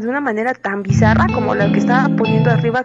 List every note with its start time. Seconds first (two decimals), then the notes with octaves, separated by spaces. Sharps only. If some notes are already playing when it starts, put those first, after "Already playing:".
0.89 E2 A2 C#3
1.29 B3 A4
1.60 E3 G#3 C4 C#4 D#4
2.25 C2 D#3 G#3 B3 E5 A5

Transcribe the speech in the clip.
de una manera tan bizarra como la que estaba poniendo arriba